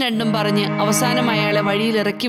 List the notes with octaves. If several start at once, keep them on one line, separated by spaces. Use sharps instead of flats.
D#3 G#3